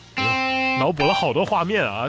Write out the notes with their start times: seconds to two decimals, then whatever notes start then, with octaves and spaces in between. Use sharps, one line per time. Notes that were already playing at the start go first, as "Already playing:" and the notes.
0.18 C4
1.01 G5